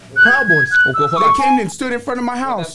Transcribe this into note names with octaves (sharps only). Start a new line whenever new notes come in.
F#6
G#6
G#6
F#6
E6
E6
C#6
G#5